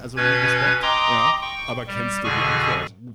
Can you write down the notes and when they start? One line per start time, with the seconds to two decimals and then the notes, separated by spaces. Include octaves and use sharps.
0.16 B2 C#4 B4 G#6
0.82 D#5 G5 A#5 C6 D6 D#6
1.42 G5 C#6
1.87 G3
2.24 F2 B2 D3 G#4 G#5 C#6